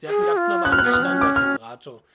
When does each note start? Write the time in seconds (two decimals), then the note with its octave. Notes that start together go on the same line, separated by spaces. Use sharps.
0.08 G#4
0.37 F4
0.65 C#4 F#6
0.72 F6
0.79 F#6
0.84 B3
0.94 F6
1.03 C#4
1.21 D6
1.36 F6